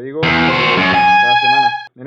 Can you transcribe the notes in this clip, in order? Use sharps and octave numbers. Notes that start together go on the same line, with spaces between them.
E2
F#4 C5
F#2
G#5